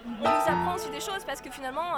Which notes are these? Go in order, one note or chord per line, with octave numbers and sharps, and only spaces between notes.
A#4 E5 G5 A5 D#6 E6
F2 A#5
A4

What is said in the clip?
on nous apprend aussi des choses parce que finalement.